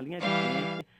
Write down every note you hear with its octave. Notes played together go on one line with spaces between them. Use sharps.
E3 G3 F5